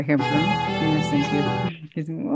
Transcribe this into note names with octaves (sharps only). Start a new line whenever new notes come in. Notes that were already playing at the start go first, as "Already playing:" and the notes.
B2 G#4
E2
E2
G3 A4
B2
E2
E2 G#4
G3
B2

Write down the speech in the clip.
ejemplo, ¿no? En ese sentido.